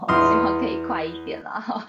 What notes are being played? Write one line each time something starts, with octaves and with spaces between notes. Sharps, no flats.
E2 C6 D#6 F6